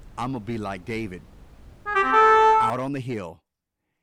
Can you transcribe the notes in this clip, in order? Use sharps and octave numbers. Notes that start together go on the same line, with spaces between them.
G#4
G4
C4
A4